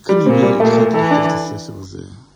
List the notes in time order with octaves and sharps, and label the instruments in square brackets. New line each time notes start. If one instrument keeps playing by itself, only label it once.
[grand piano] G3
[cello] A#2 [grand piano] C4
[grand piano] G3
[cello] A#2 [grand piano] A3
[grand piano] A3
[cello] E3 [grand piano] A4
[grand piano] D4